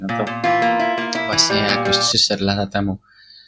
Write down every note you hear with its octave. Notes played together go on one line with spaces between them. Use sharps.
A#2
A#2
E3 F4
A#3
E4
A#3
E4
E3
G3
A#2
G3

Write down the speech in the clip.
No to właśnie jakoś 3-4 lata temu